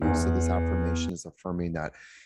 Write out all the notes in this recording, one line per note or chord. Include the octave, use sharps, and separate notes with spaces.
E2